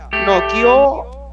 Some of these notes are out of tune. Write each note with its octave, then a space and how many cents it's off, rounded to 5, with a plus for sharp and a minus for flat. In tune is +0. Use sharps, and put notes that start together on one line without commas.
A3 +0 G4 +10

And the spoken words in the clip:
noqueó